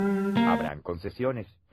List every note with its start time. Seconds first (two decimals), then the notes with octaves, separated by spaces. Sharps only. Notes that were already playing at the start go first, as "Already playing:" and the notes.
Already playing: G3
0.37 A#3